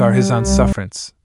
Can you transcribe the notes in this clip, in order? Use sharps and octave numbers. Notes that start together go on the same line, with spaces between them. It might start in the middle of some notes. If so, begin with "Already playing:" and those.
Already playing: G3
C2